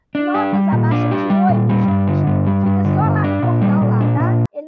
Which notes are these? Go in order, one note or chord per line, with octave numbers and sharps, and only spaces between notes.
D4
G4
G3
A#2
D4
G4
G3
A#2
G3
G2
D3
G2
G3
G2
D3
G2
D4
A#2
G3
A#2
D4
A#2